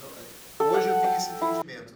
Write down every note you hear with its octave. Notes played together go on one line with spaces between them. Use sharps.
A4
F#5
G5
E4